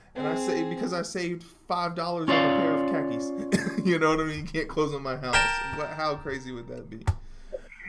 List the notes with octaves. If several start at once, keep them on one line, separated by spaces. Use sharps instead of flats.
C4 G#4
C#4 F4 C#5 D5 F5
A#4 G5 A5